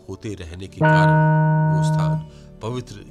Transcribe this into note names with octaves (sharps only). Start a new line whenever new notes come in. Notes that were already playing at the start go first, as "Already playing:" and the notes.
D#3 D#5 A#5 F#6